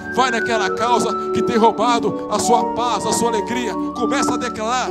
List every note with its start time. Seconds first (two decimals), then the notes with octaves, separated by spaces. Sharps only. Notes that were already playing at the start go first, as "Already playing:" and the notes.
Already playing: G6
0.12 F#4
0.36 F#4 F#6
0.52 F#6
0.59 A#4
0.68 E6
0.83 F#4
1.07 F#4
1.31 E4
1.55 E4
1.78 C#4 C#6
2.02 B4
2.26 F#4 C#6
2.42 F#5
2.50 A#4
2.58 A#5
2.74 E4
2.98 C#5
3.22 F#4
3.45 F#4
3.69 D4 C#6
3.93 D4 D6
4.17 F#4 E6
4.33 E6
4.41 F#4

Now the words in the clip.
Vai naquela causa que tem roubado a sua paz, a sua alegria. Começa a declarar